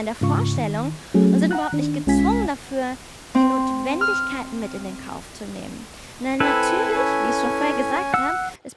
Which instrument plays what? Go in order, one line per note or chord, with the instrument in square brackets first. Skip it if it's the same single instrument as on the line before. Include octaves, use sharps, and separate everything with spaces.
[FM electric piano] G#2 C#3 F4 C#6
D#3
F#3 A3 C#4 G#4
F#5 A#5 F#6
D#3 D4
B1 G#3 C#4 F4 G#5 B6
[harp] C4
F6
[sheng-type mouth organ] C4 G#5 [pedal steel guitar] E4 A4 B4
[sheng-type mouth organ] C#4 G#5
[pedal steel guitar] F#5 E6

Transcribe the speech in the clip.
in der Vorstellung und sind überhaupt nicht gezwungen dafür, die Notwendigkeiten mit in den Kauf zu nehmen. Na, natürlich, wie ich schon vorher gesagt habe, ist